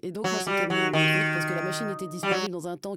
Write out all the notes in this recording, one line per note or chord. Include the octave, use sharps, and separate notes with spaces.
F#3
G3
F#3
D#3
G3
F#3